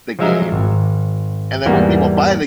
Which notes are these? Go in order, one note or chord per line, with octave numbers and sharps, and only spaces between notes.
F3 F#3 G#3 E5 F5 A#5
G#1
E2 G#2 G3 A#3 B3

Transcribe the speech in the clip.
the game, and then when people buy the